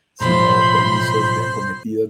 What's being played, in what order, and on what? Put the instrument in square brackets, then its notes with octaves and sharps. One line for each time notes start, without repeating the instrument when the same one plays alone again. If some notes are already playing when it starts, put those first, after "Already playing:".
[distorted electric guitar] B1 [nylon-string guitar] A2 C3 F3 [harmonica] C5 [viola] B5 C6